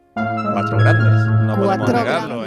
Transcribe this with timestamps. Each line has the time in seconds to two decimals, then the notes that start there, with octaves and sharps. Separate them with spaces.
0.16 A2 F5
0.37 E6
0.44 G#3
0.58 F6
0.72 A2
0.79 G#6
0.99 A2 F6
1.27 A2
1.54 C4
1.82 B2 F6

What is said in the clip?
Cuatro grandes, no Cuatro podemos negarlo.